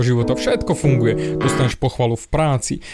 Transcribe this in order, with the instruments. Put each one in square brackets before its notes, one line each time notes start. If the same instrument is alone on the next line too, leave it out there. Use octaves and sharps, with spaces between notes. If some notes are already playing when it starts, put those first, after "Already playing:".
[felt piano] A3 B3 D#4
[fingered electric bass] D#3 F#3 [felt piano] C#5
[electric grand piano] A2 C#3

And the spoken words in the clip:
života, všetko funguje. Dostaneš pochvalu v práci,